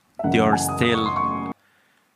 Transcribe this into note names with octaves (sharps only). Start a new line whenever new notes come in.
E5
F#1 F#2 E3 F#5
F#5
G#5
D#6
D#6
C#6
C6
C#6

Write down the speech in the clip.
They are still